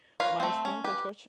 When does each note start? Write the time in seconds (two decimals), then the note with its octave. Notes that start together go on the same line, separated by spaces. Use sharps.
0.20 F4 A#4 B4 C#5 F5
0.40 A3 C4
0.65 C#4
0.84 G4 B4